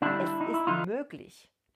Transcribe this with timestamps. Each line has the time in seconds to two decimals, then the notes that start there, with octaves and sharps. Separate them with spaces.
0.02 D3 G3 D4 E4
0.41 D#4
0.54 E4
0.67 D3 D#4 F4